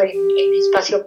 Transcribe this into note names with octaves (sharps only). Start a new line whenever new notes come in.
G4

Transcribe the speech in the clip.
en, espacio